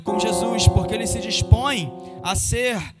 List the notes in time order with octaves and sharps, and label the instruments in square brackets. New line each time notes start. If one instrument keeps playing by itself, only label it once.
[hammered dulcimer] F3 F#3 C4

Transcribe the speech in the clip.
com Jesus, porque ele se dispõe a ser